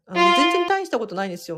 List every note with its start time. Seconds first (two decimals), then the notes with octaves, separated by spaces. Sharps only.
0.15 F4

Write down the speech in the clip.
あの、全然大したことないんですよ。